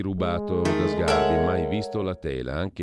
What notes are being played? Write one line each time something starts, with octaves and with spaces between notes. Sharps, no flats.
G#3
D#3 A3
A4 A#4 C#5 E5 F#5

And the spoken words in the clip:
rubato da Sgarbi, mai visto la tela. Anche